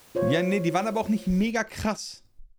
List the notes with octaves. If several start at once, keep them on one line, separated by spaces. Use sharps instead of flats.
F4 C5 C#5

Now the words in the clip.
Ja, nee, die waren aber auch nicht mega krass.